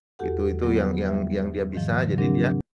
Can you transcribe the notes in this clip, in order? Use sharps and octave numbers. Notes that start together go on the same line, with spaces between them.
E2 F#4 G4 A4 F#5
D3 F#3 B3
G3 E5
G#2 D#3 F3
C#3
F#3 C4 D4 G4 A#4